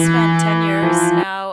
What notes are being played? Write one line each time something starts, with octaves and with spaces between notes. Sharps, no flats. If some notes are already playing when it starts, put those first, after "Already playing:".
Already playing: E3
F3